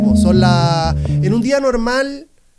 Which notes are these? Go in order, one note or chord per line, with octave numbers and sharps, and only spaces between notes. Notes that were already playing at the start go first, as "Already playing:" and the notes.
Already playing: G#3 A#3
E2
C3
D3
D2
D3